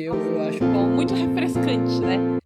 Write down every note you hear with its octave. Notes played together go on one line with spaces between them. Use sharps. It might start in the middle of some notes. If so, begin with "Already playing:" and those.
F3 A3 D#4 G4 A#4
A#2 F3 C4 F4 A4
A#2 F3 C4 F4 A4
A#2 F3 C4 F4 A4
A#2 F3 C4 F4 A4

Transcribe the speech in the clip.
Eu, Nossa, eu muito acho bom, que... muito refrescante, né?